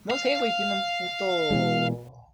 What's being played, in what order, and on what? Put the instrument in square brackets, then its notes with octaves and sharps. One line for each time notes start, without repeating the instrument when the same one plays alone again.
[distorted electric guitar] F5
[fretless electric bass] B2 E3 G#3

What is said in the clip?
No sé, güey, tiene un puto.